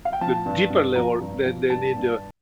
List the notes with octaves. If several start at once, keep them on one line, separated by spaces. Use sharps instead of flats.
F5
G5
F3 A5
G2
G2
F3 A#5
G2
F3
G2 A5
G2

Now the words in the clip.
the deeper level, then they need to